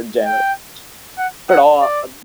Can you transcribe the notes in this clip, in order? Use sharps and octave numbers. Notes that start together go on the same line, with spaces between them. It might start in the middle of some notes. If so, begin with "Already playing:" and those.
G5
F#5
F#5
D5